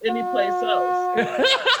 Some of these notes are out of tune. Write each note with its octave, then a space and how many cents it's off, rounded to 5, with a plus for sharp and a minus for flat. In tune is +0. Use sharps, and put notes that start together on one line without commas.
F#4 -40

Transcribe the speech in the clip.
anyplace else.